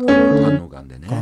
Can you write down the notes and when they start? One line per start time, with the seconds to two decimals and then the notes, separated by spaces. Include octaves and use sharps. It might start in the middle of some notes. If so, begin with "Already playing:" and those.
Already playing: B3
0.08 A3 C#4
0.31 D3